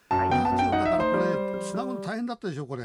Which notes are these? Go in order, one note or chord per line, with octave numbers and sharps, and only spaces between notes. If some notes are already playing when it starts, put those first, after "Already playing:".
F#2 A5
B3 G5
A5
F#2
G5
D#4 F#5
E5
D#4
C5
G3
G3
G3
G3